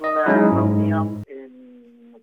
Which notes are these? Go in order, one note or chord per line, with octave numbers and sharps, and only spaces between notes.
D#5
F#3 G#3 C#4 D#4 E4
G#2